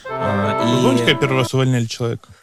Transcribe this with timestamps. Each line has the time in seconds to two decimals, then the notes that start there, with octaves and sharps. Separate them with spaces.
0.05 C5
0.09 C3 A4
0.20 A4
0.25 G3 C5
0.42 C3 A4
0.58 G3 E4
0.75 C3
0.92 G3
1.09 A2
1.25 G3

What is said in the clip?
А, и... Вы помните, как первый раз увольняли человека?